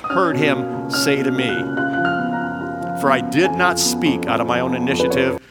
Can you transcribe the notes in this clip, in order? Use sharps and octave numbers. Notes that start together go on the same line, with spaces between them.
D#6
C#4 F6
B2
A#3
C#2
C#4 F6
B2
A#3
F#6
C#2
F4 F#6
F#6
F3
F6
B3
A#5
F#2
F4
F3
B3
F#2
F2 G#5
F3
B3
F2
F2
F3
B3
F2
B4
F#2 C#5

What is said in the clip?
heard him say to me. For I did not speak out of my own initiative,